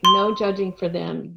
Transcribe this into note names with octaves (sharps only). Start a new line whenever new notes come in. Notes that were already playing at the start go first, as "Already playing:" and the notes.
C6